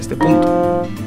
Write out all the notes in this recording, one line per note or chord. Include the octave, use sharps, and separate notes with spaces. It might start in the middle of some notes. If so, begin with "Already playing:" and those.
F3 D#4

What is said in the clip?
este punto.